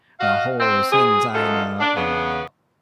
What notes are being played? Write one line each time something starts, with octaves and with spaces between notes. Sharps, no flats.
F#4 D#5 F5
C4
G#2 B2 G#4
F#2 D#4 F4 A4
D4
C#3 B3